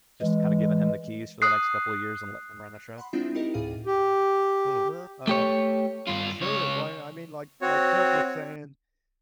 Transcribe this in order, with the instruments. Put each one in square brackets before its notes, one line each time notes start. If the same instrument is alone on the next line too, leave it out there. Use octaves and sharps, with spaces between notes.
[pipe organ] E3 G#3
[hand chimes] D#6 F#6 C7
[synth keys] F#5 B5 C6
G#3 C4 D4 E4 F4 E5
D#4 E4 G4 A#4 D#5
D2 A2 G#4 F5 D#7
[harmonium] G4
[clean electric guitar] A3 G4 C#5
[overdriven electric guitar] G2 F4
C#2 C#5
[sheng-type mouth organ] C4 F#4 C#5